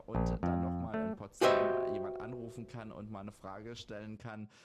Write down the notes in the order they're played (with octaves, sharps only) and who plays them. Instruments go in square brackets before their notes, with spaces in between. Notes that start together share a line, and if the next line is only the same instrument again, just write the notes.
[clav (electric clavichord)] A#1
F2
A3
[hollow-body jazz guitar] F#4 G4 B4 C5 D#5 E5